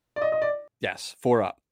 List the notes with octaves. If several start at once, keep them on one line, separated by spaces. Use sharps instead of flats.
D5
D#5
D#5
D5